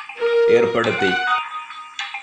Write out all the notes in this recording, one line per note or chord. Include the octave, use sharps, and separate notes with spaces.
A#4
F#5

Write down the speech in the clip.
ഏർപ്പെടുത്തി.